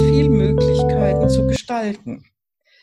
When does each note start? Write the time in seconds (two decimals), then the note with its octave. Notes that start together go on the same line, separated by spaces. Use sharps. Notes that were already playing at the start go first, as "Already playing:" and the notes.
Already playing: D2 D3 A3 C4 A4
0.58 B4
0.79 F#5
1.01 D5
1.23 C2 C3 G3 C4 C5